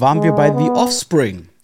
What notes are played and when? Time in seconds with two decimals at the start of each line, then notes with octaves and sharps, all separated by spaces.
0.14 G#3
0.54 B3